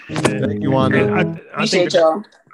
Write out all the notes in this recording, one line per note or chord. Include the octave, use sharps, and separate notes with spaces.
D#3
G#3
G#2
D#3
G#2
G#3
E3